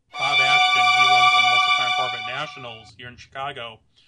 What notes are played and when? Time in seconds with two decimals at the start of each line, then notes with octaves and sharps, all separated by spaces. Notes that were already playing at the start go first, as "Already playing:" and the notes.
0.17 F#5 D6